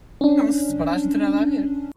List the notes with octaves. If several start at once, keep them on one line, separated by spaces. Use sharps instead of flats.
C#4 D4